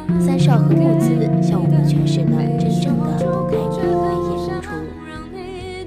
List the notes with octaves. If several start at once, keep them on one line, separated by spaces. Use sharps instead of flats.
F3
D3
E4
A#3
F3
D3
E4
A#3
F3
A#3
C5
A4
F4